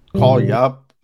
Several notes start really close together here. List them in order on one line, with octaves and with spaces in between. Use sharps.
G3 A#2 C#3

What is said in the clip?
call you up.